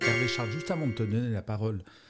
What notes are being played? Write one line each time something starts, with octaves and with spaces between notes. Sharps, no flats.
F4 G4 C#5 F5 C#6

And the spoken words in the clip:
Hervé Charles, juste avant de te donner la parole,